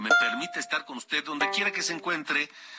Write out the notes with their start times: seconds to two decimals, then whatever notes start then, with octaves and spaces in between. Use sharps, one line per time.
0.11 F5
1.41 G3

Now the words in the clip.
me permita estar con usted donde quiera que se encuentre,